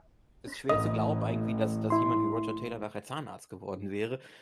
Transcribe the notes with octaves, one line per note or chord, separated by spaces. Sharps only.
A1 D#5 D#6
E4 C6